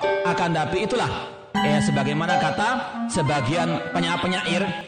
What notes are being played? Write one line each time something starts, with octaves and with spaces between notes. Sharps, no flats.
G4 D5 A5
G#3 G5 B5 G#6 B6 F#7
C#5 F#5 G5
A#3
D#4
C6
G#3
B3
D5
B4
C4
C6
F#5
G3
G#5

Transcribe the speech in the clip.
Akan tapi itulah ya sebagaimana kata sebagian penyair-penyair